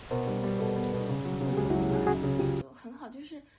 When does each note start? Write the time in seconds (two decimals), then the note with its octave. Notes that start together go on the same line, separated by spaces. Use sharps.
0.11 B2 A#4 C5
0.27 G3
0.43 G3
0.59 B2 A4 B4
0.76 B3
0.93 B2
1.09 C#3
1.25 F#3
1.41 C#3
1.53 G4
1.57 C#2 F#4 G#4
1.70 E4 F#4
1.74 F#3
1.90 C#3 F#4 G#4
2.06 C#3 F#4 G#4
2.23 C#3
2.39 C#3 F4 G4